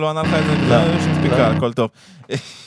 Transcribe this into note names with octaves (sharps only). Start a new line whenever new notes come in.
F#2 D#3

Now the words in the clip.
לא ענה לך את זה, לא, יש לי מספיק לא. קהל, הכל טוב.